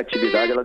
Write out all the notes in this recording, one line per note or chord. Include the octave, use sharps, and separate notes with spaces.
B4
G4
F4